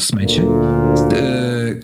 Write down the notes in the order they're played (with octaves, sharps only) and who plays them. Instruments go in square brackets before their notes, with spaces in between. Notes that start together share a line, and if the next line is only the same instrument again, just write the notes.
[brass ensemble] D2 A#2